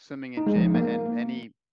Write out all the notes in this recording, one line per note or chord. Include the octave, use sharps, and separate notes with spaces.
D#4
G#3
F3
D#4
A#3